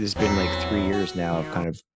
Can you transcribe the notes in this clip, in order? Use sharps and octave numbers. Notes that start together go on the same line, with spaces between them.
E2 C3 E3 F#3
F#4
D#3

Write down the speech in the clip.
This has been like three years now. I've kind of